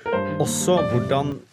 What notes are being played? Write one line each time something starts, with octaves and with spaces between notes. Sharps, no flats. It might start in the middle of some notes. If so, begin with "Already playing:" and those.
A#4
G2 C5
D#3
A#3
G3
F2 D5
C3
G3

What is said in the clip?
også hvordan